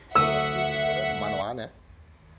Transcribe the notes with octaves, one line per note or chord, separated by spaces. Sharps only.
D2 F#3 E5 F#5 D#6 E6